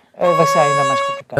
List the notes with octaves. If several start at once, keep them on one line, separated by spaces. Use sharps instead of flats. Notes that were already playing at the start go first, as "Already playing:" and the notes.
C#5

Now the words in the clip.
vai ser ainda mais complicado.